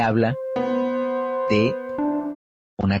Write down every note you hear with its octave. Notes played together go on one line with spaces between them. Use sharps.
C5
B3
E3 D4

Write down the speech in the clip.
habla de una